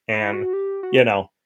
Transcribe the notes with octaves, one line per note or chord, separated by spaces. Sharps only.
E4
F#4
G4
F#4